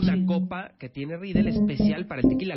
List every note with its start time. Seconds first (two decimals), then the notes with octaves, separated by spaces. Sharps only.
0.02 F#3
1.35 G#3
1.45 A3
1.56 G#3
1.80 G#3
2.24 C4